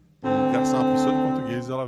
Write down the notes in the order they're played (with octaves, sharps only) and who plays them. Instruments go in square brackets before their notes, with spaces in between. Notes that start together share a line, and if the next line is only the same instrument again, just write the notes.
[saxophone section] D2 C4